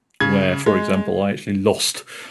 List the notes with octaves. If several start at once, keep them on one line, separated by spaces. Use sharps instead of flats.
C#3 G#6
G#3